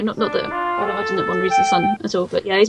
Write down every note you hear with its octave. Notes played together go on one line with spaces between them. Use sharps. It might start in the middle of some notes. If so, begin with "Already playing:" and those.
D4
F4
A4
A4
G5